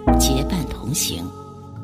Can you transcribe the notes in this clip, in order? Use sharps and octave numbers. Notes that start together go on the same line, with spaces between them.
A#1 B3 E4 D#5 G5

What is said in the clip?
结伴同行。